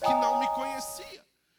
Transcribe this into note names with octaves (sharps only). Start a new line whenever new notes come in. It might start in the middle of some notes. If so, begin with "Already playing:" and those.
C#5 D#5 G5 G#5 A#5 D#6